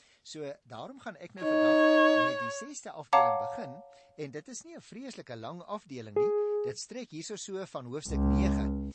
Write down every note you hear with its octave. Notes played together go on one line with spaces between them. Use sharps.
D#4 C#5
C#5 F5 F#5 A5 A#5 D6
G#4
C#2